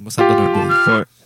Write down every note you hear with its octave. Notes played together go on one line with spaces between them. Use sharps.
F4 G4
A5
F6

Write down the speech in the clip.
Moi, ça me donne un buzz.